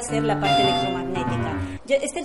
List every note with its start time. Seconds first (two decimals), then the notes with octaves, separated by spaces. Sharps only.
0.08 D3
0.44 C#3 F5
0.54 C3
0.64 B2
0.74 C3
1.15 B2
1.27 A#2
1.39 G2
1.51 F#2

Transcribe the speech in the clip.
ser la parte electromagnética. este